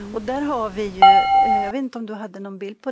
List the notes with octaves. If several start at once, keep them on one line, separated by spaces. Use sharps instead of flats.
G5